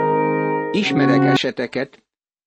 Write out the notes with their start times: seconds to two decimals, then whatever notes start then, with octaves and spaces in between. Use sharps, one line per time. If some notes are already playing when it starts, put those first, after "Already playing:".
Already playing: D#3 G#3 C4 D#4 A#4
0.85 C#3 F3 C4 F#4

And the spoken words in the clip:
Ismerek eseteket,